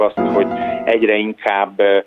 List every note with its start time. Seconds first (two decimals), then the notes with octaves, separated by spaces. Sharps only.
0.17 A#2 F#3 B3 E4 G#4 F5
0.34 E5
0.51 F5
0.61 F5
0.68 E5